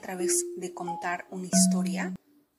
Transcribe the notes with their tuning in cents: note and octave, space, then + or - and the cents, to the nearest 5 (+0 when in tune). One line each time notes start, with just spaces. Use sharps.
F4 +5
G#5 +15
F#3 -5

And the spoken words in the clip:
través de contar una historia,